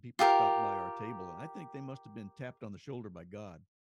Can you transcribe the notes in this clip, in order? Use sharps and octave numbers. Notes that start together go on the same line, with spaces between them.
F4 G4 A4 A#4